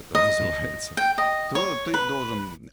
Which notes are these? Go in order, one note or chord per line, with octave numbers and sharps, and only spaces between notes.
D#5
G5
D#5
C#5
B4